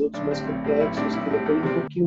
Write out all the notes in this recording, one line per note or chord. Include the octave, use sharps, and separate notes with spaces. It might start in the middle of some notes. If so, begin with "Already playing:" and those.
B1 D4
A2 G3 C4
B1
A2 G3 C4
B1 E4
A2 G3 C4 D4
B1 E4
A2 G3 C4
E2
C3 G3 C4